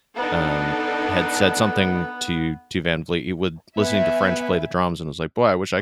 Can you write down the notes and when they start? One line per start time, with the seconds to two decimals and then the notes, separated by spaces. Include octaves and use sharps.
0.16 B3 D4 D#4 A4
3.77 B3 E5 G#5